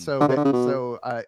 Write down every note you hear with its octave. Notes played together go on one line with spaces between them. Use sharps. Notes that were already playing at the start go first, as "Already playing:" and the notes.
D3
C3
D3
C#3
B2